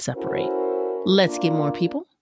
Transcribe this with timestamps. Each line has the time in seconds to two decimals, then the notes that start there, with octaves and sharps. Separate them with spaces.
0.16 C#4 E4 F#4 A4 A#4 C5
1.24 A#3 D4 E4 F4